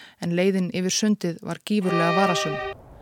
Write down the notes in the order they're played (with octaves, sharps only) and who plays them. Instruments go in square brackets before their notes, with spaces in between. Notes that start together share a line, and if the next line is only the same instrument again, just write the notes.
[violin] G4 D#5